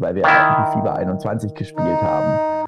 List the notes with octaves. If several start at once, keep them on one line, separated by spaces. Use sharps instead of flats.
D#3 E4
D#4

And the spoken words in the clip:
weil wir auch die FIBA 21 gespielt haben. Mhm.